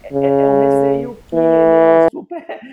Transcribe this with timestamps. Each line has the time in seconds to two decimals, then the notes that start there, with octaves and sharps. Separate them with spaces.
0.13 C#3
1.33 E3